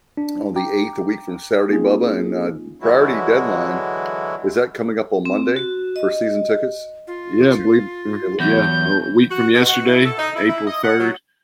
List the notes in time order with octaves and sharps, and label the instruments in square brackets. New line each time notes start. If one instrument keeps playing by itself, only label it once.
[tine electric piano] D4
G5 A#5 D6
A#3 C4 C#4 D#4 F4 G#4
[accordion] D3 E3 F#3 G#3 E4 F#4
[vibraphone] C4
F#4
D#5
[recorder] F4
[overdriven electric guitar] E2 [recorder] F#3 [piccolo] G6
[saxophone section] F#4
B2
F#4
E4
A4
D#4
E4
E4
D#5
F#5
F#3